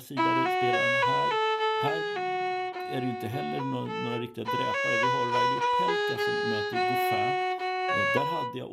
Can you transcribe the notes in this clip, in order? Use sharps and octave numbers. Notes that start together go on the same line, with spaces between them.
E4
F#4
C#5
B4
A4
A4
G#4
F#4
F#4
F#4
B4
A4
B4
C#5
B4
B4
B4
G#4
G#4
F#4
F#4
C#5
B4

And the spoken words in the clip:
sidade spelaren här. Här är det ju inte heller några, några riktiga dräpare. Vi har Riley Opelka som möter Goffin. Eh, där hade jag